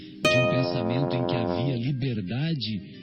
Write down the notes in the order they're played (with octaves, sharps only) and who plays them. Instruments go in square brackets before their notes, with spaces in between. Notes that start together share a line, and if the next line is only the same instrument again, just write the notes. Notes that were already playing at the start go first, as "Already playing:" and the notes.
[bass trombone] F2 [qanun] D#5